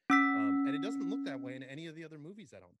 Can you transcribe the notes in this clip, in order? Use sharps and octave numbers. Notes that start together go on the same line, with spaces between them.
C#4 E6 B6